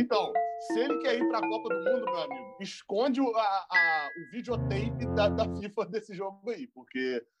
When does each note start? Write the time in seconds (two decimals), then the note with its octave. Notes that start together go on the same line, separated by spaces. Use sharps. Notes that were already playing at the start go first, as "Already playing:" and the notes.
0.14 A4
0.35 F5
0.70 E4
0.90 A#4
1.08 C#5
1.21 E4
1.43 A5
1.70 B4
1.86 C5
2.07 B5
2.31 G5
3.75 G#6 B6
4.50 D#2 C3
5.01 F2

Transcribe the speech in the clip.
Então, se ele quer ir para a Copa do Mundo, meu amigo, esconde o, a, a, o videotape da, da FIFA desse jogo aí, porque